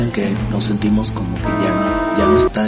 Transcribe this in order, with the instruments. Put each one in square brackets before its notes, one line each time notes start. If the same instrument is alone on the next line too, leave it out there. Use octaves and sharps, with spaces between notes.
[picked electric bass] A#2 G#3 A3
A2
[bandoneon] A3 D#4 E4
[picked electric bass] E2 [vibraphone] F#4 D6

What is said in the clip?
en que nos sentimos como que ya no, ya no está,